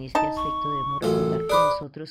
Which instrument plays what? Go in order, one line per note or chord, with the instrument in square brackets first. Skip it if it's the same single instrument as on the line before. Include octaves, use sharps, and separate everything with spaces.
[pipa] D#4 A5
[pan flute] C#6
[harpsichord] A1 F#2 F4 [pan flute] A4
[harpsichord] G#4 B4 C5 [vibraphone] D5 B5 D6